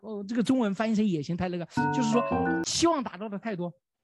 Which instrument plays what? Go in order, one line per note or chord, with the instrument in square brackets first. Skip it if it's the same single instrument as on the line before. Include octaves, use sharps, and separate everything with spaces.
[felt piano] D3 [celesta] A#5 F#6
[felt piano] C#5 [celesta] E5 C6 E7
[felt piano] F2 A#4 G5
[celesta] E4 F#6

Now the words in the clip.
哦，这个中文翻译成野心太那个，就是说期望达到的太多。